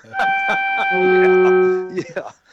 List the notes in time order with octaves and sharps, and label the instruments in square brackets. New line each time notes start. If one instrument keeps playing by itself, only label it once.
[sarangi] G5
[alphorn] F#3